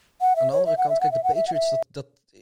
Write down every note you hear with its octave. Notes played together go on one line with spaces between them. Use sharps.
F#5
E5
C#5
E5
F#5
E5
F#5
E5
F#5
E5
F#5
E5